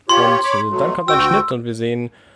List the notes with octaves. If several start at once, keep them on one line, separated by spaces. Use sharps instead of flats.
F4 G4 C#5 C6
C#5 B5 D6
B2 F#3 A3
D2 F#4 G5 E6